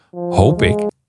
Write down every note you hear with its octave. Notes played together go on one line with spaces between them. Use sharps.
F3
G#3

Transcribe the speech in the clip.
hoop ik